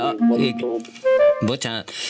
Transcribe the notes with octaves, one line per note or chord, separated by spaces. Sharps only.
A#3
C5
D5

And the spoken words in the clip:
A, Bocsánat,